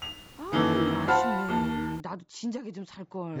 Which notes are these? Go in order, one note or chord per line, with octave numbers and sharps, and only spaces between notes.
F7
F#2 D#3 E3 A#3
F4 C5 F#5 A5 B5 F6
D#2 A5